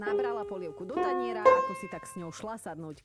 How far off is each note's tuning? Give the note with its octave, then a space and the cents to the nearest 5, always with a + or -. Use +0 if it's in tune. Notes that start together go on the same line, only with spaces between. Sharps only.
G#4 -35
F#4 -40
C5 +25